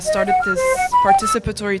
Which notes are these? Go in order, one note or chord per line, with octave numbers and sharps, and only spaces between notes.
D#5
F#5
F6
C5
F#5
B5
G5
E6